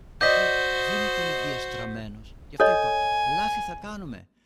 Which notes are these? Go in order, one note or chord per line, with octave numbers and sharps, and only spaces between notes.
F#4 C5 D5 D#5 G6 B6
A4 C#5 D#5 G#5